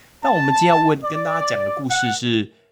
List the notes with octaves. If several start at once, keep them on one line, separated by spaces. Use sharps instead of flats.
A5
D5
F#5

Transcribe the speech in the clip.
但我们今天要问跟大家讲的故事是：